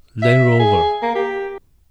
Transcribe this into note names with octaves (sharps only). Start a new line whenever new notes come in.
E5
G#4
A#3
G4